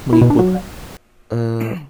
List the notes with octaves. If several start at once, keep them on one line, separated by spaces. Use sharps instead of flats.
E4
B2
D4
F#3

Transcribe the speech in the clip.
Mengikut eh